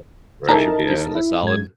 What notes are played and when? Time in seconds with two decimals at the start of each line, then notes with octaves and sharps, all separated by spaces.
0.49 E3 D#4 A4 A#4 A5 A#5
1.15 E4
1.43 G#2 G#6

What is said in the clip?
It's right actually yeah decently solid.